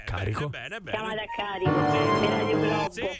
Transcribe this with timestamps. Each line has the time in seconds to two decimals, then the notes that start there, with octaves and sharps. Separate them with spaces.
1.29 A#5
1.65 G1 A2 D#3 F#4 D5 C6
2.06 G#2 G3
2.52 D#3 G#5 A5 D6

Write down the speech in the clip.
carico. Bene, bene. Chiamata a carico di Radio Globo.